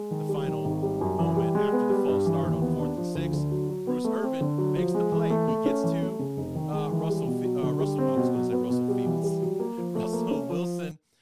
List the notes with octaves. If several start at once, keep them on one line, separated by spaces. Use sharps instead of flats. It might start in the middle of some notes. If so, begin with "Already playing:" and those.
Already playing: G#3
D#3
G3
D#3
G#1
G3
F#2
E3
G3
G#3
B3
G3
G2
E3
D#2
B3
D4
F3
D2
D3
F#3
F#3
B3
A3
C4
D3
F#3
F3
G#3
E3
A3
A3
C#4
E3
A3
C#3
F1
D#3
G#3
E3
G3
B2
F#3
D3
G3
C4
B2
F#3
B3
B2
G3
E3
G3
F#3
A#3
F3
A3
A#3
C#4
F3